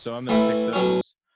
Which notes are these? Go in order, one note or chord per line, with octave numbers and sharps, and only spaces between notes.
A2 E3 A3 E4
B2 F#3 C#4